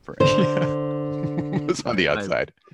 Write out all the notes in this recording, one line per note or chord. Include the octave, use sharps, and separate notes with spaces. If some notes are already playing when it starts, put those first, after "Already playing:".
D3 C5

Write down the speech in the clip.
for anyone yeah. who's on the outside